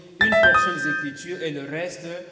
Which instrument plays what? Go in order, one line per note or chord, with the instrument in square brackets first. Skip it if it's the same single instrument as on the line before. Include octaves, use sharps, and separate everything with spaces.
[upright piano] A6
E5
G6
D#6